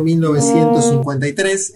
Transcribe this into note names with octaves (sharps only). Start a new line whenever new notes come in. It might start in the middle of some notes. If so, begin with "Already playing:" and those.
D4
A#3 C#4
B3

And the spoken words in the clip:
1953